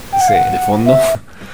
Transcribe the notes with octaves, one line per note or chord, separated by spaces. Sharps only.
G5
F#5
F5
F#5
E5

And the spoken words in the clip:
de fondo.